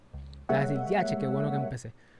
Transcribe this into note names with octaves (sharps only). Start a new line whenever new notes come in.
C#2
G3 G#3 A#3 C#5 E5 F#5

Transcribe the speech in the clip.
te vas a decir, ya, che, qué bueno que empecé.